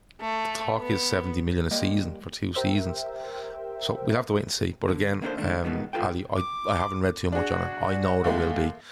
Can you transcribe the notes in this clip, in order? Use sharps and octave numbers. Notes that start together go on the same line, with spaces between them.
A3
B3
G3 A#3 G4 D#5
G4 A#4 C5 E5 G5
D3
A#3 B3 D4 E4 A4 C5
D#3 G#3 A3 D4
G#2 B2 D#3 G#3 B3
B1 F4 A4 B4 G5
D6
D4 F#4 G#4
D#2 G#3 A3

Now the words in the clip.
the talk is 70 million a season for two seasons. So we'll have to wait and see. But again, um, Ali, I, I haven't read too much on it. I know there will be